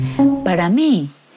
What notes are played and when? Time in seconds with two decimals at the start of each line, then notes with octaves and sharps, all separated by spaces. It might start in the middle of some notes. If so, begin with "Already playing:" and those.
Already playing: C3
0.19 C#4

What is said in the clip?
Para mí,